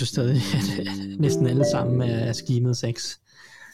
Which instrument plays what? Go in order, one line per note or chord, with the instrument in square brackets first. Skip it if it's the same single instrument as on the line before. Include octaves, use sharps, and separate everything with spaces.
[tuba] G2
[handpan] E3 E4 G4
[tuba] F#1 [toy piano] D5 F5